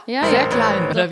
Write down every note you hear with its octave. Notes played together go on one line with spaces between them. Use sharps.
A1 A#4 C5
A1 B4 C#5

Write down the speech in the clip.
Ja, Sehr ja. klein, oder doch.